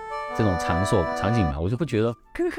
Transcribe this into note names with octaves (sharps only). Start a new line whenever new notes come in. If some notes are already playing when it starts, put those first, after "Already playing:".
Already playing: A4
D5
B3
E4
B3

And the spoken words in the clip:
这种场所场景嘛，我就会觉得，